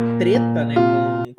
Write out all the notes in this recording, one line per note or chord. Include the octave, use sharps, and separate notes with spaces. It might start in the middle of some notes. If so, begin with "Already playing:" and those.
Already playing: A#2 A#3
A#2
C3 F4